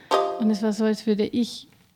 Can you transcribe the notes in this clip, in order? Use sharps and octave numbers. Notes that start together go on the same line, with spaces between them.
F3 G4 D#5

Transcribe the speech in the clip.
Und es war so, als würde ich